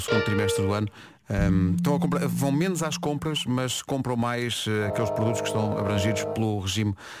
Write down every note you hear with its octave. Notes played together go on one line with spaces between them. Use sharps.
A#4 D5 A5
D#3 F3
G#2 D#3 A3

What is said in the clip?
segundo trimestre do ano. Ahm, estão comprar, vão menos às compras, mas compram mais eh, aqueles produtos que estão abrangidos pelo regime